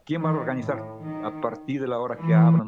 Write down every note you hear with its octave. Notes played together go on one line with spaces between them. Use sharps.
D#3
A2
D#3
E3